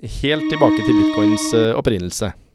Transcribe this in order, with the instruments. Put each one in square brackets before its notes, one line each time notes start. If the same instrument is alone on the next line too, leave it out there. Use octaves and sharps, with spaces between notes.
[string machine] D#4 C#6 A#6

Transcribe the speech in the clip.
helt tilbake til bitcoins eh, opprinnelse.